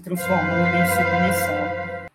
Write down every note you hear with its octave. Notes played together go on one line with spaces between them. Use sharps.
F#2 E3 F3 B4 C5 F5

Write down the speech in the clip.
transformando em submissão.